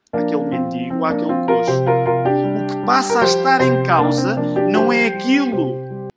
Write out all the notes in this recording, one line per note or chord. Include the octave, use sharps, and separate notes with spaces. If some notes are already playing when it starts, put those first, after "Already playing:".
F3 A#3 D4
F3 C4 F4
F3 C4
A#3 D4
F3 C4 F4
F4 A#4
C3 G4 C5
F4 A#4
C3 F4 A#4
D4 G4
G3
G3
A#4
F3 G4 C5
C3 G4 C5
C3 A#3 D4
C4
F3 A#3 D4
D4 G4
G3 G4 C5
G3
C3 G4 C5
G3